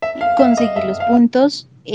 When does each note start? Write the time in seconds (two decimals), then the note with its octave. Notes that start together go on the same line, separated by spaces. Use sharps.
0.02 E5
0.21 F5
0.39 E5
0.57 D#5
0.76 E5
1.00 F5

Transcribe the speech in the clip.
conseguir los puntos